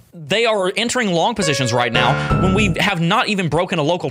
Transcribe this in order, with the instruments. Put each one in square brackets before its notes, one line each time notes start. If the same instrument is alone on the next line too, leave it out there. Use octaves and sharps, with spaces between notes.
[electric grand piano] C#5
[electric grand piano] D2 C5 F6 [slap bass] D3
[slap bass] D1 C#2 D#3 [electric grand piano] E6